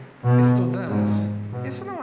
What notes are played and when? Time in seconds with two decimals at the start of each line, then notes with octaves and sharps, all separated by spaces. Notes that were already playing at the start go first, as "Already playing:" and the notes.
0.24 B2
0.89 G#2
1.53 B2